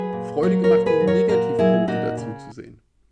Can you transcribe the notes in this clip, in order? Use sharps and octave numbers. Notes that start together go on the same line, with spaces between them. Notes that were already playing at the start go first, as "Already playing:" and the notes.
Already playing: F#3 G#4 B4
A#2
F#3 A#4 C#5
A#4 C#5
A#2
G#4 B4
F#3
A#4 C#5
A#2 F#4 A#4
F#3 E4 G#4
A#2 D#4 F#4
C#3